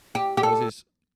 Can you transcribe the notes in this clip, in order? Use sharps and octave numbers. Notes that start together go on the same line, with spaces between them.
G4
G4
A4